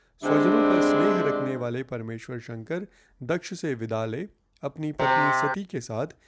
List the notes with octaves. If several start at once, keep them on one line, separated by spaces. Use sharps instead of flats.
D3 G3 G#3 C4 D4 E4
C3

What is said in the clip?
स्वजनों पर स्नेह रखने वाले परमेश्वर शंकर दक्ष से विदा ले अपनी पत्नी सती के साथ